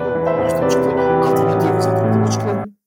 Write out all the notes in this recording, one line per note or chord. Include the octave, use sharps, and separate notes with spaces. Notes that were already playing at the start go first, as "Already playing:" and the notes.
Already playing: E2 B4 D5
E3
C5 E5
E2
C3 B4 D5
E2
G4 B4
E3
A1
F#3
A1
A2
A1